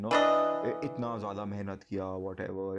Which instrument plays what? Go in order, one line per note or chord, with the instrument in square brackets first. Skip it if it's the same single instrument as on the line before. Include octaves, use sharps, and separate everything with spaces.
[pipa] E3 D4 D#5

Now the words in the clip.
know, itna zyada mehnat kiya, whatever.